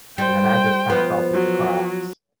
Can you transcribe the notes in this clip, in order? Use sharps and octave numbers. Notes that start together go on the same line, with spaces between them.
G3 C5 G5
F3 B3 B4
F#3